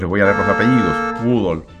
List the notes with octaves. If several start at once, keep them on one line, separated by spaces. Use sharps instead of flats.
A#3 A4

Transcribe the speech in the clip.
les voy a leer los apellidos. Woodall,